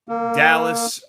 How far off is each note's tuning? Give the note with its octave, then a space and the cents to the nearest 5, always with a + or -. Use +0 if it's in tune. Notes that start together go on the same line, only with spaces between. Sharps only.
A#3 +0 A#4 -40